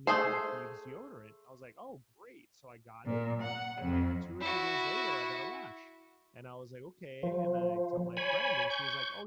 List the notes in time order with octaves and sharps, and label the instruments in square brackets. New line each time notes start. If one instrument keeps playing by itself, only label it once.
[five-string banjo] A3 G#4 C5
[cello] A#2
F#5
F2
[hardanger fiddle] E4 F#4
[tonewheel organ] F3
C#5 G#5 B5
C#6 G6